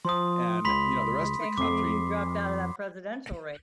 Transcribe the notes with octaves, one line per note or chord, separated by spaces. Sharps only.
F3 C6 D#6
C#2 B5 C6 B6
F2 D6 C7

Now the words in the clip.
And you know the rest of the country. he dropped out of that presidential race.